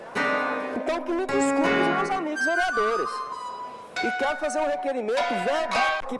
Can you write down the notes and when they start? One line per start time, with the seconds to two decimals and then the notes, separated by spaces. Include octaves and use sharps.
0.15 B3 C4 D4 D#4
1.29 C#4
1.64 E3 G#3 A#3 F4 F#4
2.35 G6
2.55 F#6
2.72 D6
2.91 D#6
3.05 C6
3.31 B5
3.96 F#5
5.17 B3 F4
5.71 G4 D#5 C#6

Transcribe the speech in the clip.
Então, que me desculpe os meus amigos vereadores. E quero fazer um requerimento verbal aqui